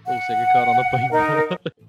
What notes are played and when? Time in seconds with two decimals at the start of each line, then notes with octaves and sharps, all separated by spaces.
0.06 F#5
1.11 D#4 A#4